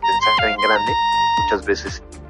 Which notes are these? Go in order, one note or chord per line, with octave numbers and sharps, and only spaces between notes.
A#5
C6
F5
C6
A#5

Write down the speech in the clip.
Pensar en grande. Muchas veces